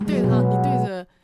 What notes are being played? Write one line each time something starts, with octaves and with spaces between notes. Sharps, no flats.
G#3
F#3
B3
B2
B3